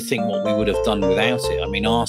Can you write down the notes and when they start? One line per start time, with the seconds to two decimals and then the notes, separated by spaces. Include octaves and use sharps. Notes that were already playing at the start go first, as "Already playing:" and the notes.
Already playing: A#3
0.18 G3 D5 F5
0.33 D5
0.45 C5 E5
0.60 A1
0.74 A4 C5
1.02 C3 A#4 D5
1.22 A4 C5
1.44 C2 A4 C5
1.65 A#4
1.86 E3 A#4 D5